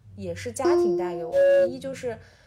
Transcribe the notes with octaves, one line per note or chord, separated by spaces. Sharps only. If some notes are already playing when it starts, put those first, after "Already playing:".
F4
C#5